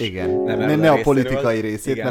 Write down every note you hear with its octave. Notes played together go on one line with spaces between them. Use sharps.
C#3 G#3 C#4 F#4